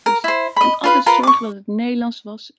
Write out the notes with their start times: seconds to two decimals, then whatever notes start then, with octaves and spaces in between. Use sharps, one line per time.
0.06 A#4
0.24 E4 C5
0.57 D#5 B5
0.84 F4 B4 F5
1.06 F4 A#4 B4 A#5
1.23 C#6 D6